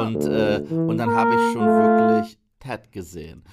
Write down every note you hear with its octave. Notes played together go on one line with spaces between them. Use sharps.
D2
E3
A#3 A#4
A3 F4